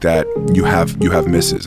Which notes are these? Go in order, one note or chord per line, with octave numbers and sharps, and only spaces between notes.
A#4
C3 E3 G#3 C#4 G#4
G#4
G#4
G4
C#2 C#3 F3 C4 F4
G4